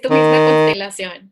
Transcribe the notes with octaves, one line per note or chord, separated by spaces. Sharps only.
D#3